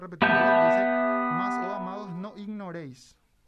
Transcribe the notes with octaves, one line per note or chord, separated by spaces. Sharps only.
B3 G4 E5 A5 G6